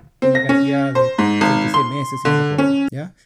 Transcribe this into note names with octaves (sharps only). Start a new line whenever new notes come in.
C4
A#6
C#4
C5
G#2
G#1
C6
D3
C#4